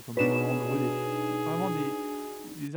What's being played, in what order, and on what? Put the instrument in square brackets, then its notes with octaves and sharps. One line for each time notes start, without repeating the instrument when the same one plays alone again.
[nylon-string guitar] B2 C#5 [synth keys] D4 D#4 F#4 [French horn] G#4 [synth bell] B4 E7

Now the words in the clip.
comme Paul Andreu, des, vraiment des, des